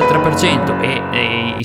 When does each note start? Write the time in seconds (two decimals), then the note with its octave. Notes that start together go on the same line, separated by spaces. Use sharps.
0.01 F#1 B4
0.16 D#3
0.32 F#1
0.47 F#2
0.62 F#1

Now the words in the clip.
il 3% e, e i